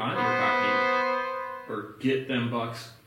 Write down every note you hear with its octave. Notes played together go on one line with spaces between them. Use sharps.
B3 C5